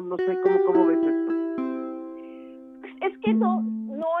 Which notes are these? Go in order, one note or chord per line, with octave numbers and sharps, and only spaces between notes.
F#4
G4
E4
E4
E4
C4
A3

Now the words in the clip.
no sé cómo cómo ves esto. Es que no, no